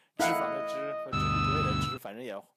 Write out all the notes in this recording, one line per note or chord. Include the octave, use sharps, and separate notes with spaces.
E4 D#5 F5 F#5
D2 G2 B2 D#6 E6